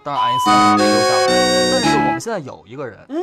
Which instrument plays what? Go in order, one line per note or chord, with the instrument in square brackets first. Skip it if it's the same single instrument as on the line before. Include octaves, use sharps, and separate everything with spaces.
[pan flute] B5
[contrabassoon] G#2 [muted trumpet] D#5 [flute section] F#5 C#6 D#6
[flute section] F#4 C#6 [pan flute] C5 [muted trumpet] G#5
[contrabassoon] B1 [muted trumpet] A#5
[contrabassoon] D2 [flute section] E4 [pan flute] G#5